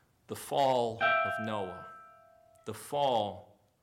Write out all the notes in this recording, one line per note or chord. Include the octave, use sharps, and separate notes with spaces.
E5 F5 G5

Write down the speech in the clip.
the fall of Noah. The fall